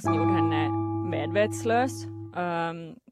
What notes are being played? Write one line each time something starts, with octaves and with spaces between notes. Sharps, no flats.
G#2 E4 G#5 D6